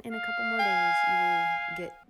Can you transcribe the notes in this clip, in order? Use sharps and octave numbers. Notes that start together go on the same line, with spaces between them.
F5
G#5